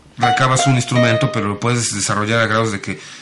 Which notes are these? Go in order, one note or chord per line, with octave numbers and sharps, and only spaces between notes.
F#5
F5
D#5